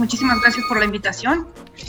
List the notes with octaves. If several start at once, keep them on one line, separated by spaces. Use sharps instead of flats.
D#6 C#7